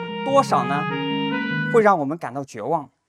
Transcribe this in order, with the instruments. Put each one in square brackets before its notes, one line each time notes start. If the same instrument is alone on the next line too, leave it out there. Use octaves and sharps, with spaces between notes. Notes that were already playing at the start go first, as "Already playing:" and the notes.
Already playing: [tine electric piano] F3 [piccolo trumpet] A#4
[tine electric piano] G#3
C#3
[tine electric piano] F#3 [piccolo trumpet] G#4
[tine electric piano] D#3
[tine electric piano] C#4 [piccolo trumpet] A#4
[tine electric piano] G#3
[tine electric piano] A#3 [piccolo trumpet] B4
[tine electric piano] D#3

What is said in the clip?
多少呢会让我们感到绝望。